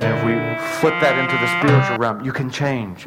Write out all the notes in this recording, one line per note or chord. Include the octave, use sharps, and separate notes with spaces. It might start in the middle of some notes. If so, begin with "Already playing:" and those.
A#2 D3 E4
F3
F3
A3
C3 E3 G3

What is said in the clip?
And if we flip that into the spiritual realm, you can change.